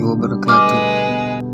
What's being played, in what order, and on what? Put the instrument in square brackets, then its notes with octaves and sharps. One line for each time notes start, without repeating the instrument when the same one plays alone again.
[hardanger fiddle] G#3 B4 [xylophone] D6 F6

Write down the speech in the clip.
wabarakatuh.